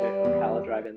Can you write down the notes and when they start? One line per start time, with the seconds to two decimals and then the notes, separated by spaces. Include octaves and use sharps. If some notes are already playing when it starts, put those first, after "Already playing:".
Already playing: G3 B4 D5
0.25 E2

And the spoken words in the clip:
the Ocala drive-in.